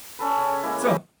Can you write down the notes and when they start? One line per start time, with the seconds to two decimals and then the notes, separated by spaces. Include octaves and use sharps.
0.19 C#4 A4 B4
0.37 C#3
0.63 G#3 A#3 E4
0.82 F#3 G4 B4 D#5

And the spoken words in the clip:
So,